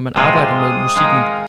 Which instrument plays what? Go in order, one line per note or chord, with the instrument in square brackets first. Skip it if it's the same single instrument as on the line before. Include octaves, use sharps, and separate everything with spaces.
[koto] C3 G#3 F4 [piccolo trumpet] C6
[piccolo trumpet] D#6
[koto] D#3 G#3 D#4 A#4 [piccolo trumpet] F5